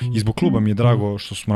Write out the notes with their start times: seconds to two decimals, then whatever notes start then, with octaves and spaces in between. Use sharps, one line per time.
0.01 B2
0.42 G3 C4
0.83 B2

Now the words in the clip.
i zbog kluba mi je drago što smo